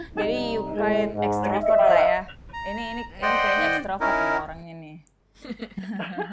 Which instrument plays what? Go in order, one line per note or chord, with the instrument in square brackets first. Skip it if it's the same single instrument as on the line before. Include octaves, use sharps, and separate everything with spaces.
[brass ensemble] C3 G3 D#4
A2 C3 G#3
G#2
D#5 E5
[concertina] A#5
C5 D5 D#5 F#5 G5 C6
C#4 D#4 E4 A#4